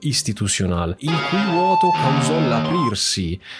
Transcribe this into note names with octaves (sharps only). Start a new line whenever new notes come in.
G#4 F5
A5
D#2
C6